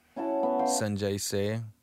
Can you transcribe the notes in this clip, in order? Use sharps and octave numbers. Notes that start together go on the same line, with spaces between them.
C#4 E4 F#4 A5
B3
F5 G5 C6